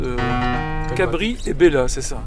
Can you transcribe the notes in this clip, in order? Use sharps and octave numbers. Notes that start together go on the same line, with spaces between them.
B2
B2
B2
D#3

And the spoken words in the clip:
euh, Cabri et Bella, c'est ça.